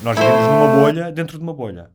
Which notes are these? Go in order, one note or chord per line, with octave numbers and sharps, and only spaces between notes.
A3 E4 C5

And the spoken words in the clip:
Nós vivemos numa bolha dentro de uma bolha.